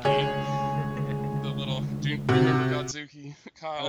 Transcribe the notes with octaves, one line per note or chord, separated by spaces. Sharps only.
C#2 D3 G#4 C#5
C3 F#4